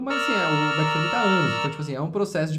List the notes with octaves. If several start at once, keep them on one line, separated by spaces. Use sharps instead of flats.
A#4 D5 A#5 C#6 E6 F6